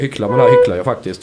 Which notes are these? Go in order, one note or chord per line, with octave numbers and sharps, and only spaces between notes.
B4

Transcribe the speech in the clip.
hycklar men här hycklar jag faktiskt.